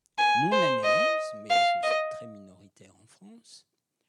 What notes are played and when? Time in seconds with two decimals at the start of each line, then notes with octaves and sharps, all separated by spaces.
0.18 G#5
0.52 C5
0.84 D#5
1.50 F5
1.83 D#5